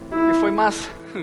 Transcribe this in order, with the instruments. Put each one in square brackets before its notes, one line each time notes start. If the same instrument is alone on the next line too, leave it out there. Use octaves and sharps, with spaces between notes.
[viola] E4